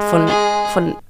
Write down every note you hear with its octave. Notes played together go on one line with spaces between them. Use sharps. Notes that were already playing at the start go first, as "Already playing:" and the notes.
Already playing: G#3
G#4